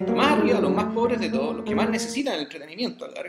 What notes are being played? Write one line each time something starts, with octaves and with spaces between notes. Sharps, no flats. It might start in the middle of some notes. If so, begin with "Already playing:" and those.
Already playing: F#3 G3
A#3
A3
G#3
G3
F#3
A3
A3
A#3
G#3
A3
A#3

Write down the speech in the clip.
está más arriba, los más pobres de todos, los que más necesitan el entretenimiento,